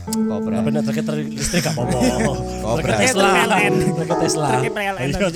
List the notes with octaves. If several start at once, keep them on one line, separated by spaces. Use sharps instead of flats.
A3
B1
F#3 G#3
D3 E3 B3 F#4
D#4 E4 F#4 G#4 A4 D#5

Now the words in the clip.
kopra. Tapi nek truk listrik gak apa-apa. Kopra. Truk Tesla. Truk PLN. Truk Tesla. Truk PLN Iya, tadi.